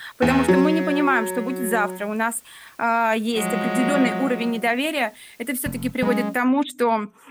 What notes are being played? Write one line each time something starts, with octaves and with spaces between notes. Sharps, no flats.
E2
F#3
F3 F#3 G#3
F1
F#3 G#3 C#4